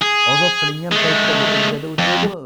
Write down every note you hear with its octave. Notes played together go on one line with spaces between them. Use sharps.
G#4
G#3 A3
F2